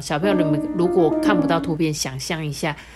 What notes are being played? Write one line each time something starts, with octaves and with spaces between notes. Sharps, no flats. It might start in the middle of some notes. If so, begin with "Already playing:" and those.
D#4
D4
D#4
F4
E4
D#4
D4
C#4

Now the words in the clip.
小朋友你们如果看不到图片，想象一下，